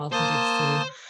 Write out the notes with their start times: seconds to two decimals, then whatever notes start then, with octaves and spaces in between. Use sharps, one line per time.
0.13 A#3 C5 A5 D#6